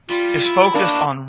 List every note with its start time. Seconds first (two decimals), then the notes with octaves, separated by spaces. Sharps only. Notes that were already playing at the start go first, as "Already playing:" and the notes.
0.10 G3 F4
0.46 E4
0.74 A#3 D4 E4 F#4